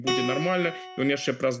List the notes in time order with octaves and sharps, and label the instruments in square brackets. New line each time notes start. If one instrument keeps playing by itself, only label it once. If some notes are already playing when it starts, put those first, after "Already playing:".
[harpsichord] F#4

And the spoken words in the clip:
будзе нормально ён яшчэ праз